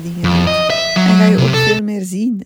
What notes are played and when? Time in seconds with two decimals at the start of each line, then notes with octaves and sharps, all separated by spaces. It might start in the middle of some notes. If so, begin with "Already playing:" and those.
0.24 F2
0.47 D#5
0.70 E5
0.96 F#3
1.38 C3
1.54 A4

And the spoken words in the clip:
dingen doet. En ga je ook veel meer zien.